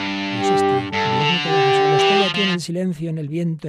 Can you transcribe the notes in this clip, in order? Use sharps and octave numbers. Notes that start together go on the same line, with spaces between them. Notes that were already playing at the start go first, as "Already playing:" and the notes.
Already playing: G2
G4
G2 A4
D3
G4
E3
F3
F3